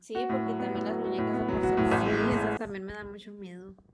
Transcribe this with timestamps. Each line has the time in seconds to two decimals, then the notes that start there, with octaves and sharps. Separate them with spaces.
0.15 F#4
0.29 A2
0.45 F#3
0.60 B3
0.74 A2
0.90 F#3
1.04 F#4
1.18 A2
1.33 B3
1.48 F#3
1.63 F#4
1.77 A2
1.91 A1
2.06 G#3
2.21 A2
2.36 A2